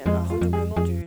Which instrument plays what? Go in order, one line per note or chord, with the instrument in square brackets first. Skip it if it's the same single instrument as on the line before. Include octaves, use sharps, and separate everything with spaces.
[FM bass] F2 [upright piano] G#3
[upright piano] F4
[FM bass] F2
[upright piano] G#4
[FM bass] F2 [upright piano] G#4